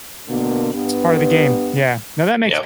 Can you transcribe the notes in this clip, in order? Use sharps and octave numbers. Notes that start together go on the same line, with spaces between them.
B2 D3 A#3
G2 B3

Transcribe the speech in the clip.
It's part of the game. Yeah. No, that makes Yep.